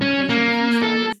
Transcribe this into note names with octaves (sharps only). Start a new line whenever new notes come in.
C#4
A#3
A4